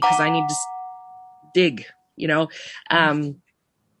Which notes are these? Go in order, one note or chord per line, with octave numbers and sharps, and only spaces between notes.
F#5 A#5 D6